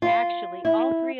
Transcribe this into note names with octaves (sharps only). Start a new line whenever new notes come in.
F4
E4